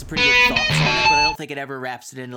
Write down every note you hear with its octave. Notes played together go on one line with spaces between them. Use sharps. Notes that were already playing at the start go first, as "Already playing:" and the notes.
B3
D#5
D#2
F#4 D#5
A5